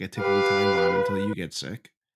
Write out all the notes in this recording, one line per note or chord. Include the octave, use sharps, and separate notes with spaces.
G4 B4 F5